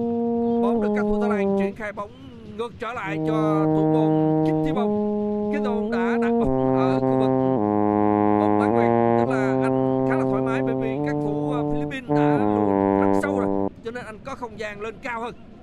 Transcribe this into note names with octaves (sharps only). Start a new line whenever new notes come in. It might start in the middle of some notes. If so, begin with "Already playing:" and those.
Already playing: A#3
G#3
G3
D#3
G#3
A#3
C3
C3
G#2
A#2
C3
D3
D3
G#2
G2
G2